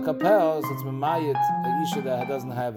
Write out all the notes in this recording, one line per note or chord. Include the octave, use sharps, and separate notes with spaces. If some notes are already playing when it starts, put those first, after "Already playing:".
Already playing: C4
D#4
C3 C6
C3 A#5
G#5
F3
G#5
G#3 G5
G5
C2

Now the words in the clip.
kapel. So it's mamayit a isha that doesn't have